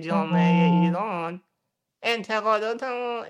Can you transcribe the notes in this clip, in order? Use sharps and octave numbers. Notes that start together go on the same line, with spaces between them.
G3
F3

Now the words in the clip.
جامعه ایران انتقاداتم